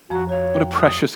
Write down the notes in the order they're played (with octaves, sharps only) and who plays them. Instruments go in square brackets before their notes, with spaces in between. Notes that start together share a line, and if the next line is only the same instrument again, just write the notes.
[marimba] F2 F3 A#5 [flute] F#4
[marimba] F#4 F5 [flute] C#5
[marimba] G5
[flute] D#6